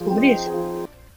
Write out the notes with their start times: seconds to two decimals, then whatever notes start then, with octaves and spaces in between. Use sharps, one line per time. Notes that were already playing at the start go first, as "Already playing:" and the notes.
Already playing: F3 G#4
0.09 C4
0.17 C5 D#5
0.32 D#4
0.46 G#4 C5
0.54 F3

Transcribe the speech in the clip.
cubrir.